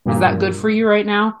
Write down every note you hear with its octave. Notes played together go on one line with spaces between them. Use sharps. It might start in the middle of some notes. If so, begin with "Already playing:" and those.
G2 A#2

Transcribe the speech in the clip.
Is that good for you right now?